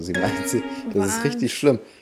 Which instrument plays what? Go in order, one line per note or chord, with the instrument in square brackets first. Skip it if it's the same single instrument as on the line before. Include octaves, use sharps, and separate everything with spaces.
[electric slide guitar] C4 C#5 E5 [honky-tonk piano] C#4 [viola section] G#4 A#4 [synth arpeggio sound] G#6